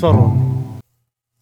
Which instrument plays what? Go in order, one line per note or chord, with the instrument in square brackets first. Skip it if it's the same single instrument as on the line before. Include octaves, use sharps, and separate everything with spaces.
[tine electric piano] G2
A2
C3